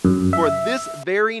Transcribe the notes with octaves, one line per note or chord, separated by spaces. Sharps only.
F#2
E5